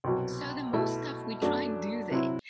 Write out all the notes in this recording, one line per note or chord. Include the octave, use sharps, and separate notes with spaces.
C2 B2 F#3
B2 A3 E4
F#2 F#3 A3 D4
C3 F#3 C4 E4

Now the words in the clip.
so the more stuff we try and do there,